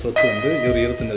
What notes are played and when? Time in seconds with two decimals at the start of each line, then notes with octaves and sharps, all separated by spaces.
0.16 D#5 B6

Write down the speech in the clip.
சொத்து வந்து ஒரு இருபத்தஞ்சு